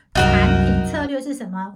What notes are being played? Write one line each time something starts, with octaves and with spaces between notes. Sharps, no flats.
C2 F#2 D#4 F#4 A#4